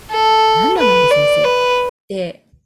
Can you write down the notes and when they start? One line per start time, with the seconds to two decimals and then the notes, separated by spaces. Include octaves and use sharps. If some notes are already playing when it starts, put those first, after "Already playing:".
0.11 A4
0.77 B4
1.11 D5
1.44 B4